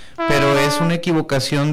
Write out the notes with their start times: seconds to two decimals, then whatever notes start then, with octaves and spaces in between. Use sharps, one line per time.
0.19 E4
0.55 D4